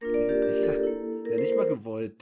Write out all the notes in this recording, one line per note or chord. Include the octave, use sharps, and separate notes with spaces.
A#3 D4 F4 A#4
D5
G4
G4
A4
A#3 E4
A#4
C5
C5